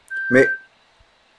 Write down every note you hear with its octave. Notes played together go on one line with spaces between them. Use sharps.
G6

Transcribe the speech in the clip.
Mais